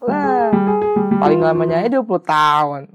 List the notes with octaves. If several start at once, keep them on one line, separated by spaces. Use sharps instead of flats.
G3
G#4
G#4
G3
G#4
G#4
G3
G3
F4
F3
F3
F3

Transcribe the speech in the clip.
Lah, paling lamanya aja 20 tahun.